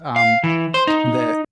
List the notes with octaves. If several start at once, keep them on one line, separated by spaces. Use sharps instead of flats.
F5
E3
C5
D#4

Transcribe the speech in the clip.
Um, the